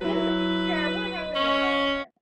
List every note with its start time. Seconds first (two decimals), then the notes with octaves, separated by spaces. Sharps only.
0.01 F#3 E4 B4
1.18 D#5
1.35 C#4